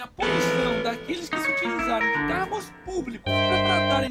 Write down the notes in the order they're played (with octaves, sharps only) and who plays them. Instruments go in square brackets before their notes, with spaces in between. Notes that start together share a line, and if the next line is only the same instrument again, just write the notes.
[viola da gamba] F2 E3 G#3 [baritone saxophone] B3 [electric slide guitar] A4 B4
[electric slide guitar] D#4
C#5
A#3
E4
A#4
D3
F2
[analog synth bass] G2 [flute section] A#4 D#5 E5 [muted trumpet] C5 [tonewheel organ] G5